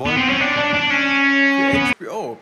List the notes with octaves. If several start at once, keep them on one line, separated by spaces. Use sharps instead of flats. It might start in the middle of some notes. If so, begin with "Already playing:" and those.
B3
C4
C#4
D4
D4
D4
C#4
B3